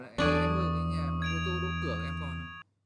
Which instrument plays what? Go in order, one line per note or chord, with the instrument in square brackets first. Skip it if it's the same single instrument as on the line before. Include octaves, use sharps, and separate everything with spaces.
[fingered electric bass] E2 [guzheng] D4 D5 G#5 [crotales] C#6 D#6
[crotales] G#6 D7 F7